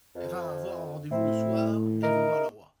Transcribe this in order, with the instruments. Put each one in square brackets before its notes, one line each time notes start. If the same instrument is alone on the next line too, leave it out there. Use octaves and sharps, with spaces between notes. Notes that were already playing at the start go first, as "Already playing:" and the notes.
[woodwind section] F2
[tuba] A2 [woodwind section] C4 E4
[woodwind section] D#4 E4 A#4